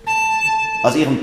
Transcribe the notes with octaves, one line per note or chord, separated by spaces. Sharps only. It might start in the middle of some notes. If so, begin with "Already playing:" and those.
A5